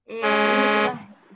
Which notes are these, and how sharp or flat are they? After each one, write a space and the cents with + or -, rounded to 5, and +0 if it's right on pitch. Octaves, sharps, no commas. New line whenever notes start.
G#3 +25 C#4 +0